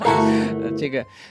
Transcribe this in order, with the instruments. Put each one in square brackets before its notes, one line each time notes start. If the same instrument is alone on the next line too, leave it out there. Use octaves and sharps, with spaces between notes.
[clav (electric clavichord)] G1 A4 A#4 [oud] A3 E4 F#4